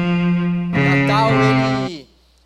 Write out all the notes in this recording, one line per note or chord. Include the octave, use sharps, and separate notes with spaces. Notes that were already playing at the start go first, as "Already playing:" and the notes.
Already playing: F3
C#3
C3